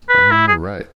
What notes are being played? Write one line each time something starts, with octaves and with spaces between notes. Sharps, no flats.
B4
E4
G#4